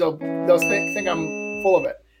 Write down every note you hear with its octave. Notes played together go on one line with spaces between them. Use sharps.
E3 C#4
E7
G#3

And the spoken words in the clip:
They'll they'll think, think I'm full of it.